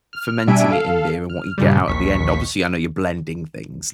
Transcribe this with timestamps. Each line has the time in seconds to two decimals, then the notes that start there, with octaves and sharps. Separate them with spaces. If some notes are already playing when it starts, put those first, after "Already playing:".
0.13 F6
0.47 B2 G3 D4 E5 G#5 D7
0.71 A4 F5
1.30 F6
1.58 G2 A#2 C#3 G3
1.88 A#1 D#2 C#6 B6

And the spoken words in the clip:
fermenting it in beer and what you get out at the end? Obviously, I know you're blending things.